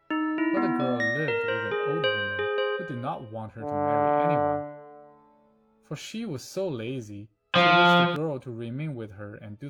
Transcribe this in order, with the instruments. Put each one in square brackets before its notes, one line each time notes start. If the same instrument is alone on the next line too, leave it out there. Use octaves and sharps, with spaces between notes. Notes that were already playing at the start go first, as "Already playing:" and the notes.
[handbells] D#4
E4
B3
D5
A#6
A#4
C5
G#4
C5
G#4
C5
[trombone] D3
[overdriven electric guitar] F3